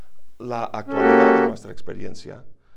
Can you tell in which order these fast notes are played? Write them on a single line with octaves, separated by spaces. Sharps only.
C#4 A4 G4 F#4 A#3